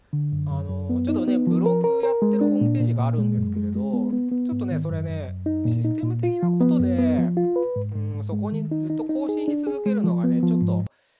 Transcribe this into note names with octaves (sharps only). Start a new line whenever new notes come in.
D3
F#2
F#2
F#2
B3
D#4
B3
F3
A#4
A#4
A#4
G#3
D4
A#2
A#2
A#2
G#3
F#2
G#3
G#3
B3
B3
B3
G#2
D#3
F#2
F#2
F#2
D#4
A#2
D#4
A#2
F4
F3
B3
F#2
B3
F3
F4
B4
G#2
G#2
G#2
G#3
D#3
D#4
D#4
D#4
G#4
D4
G#4
G#3
F3
B3
F3
G#2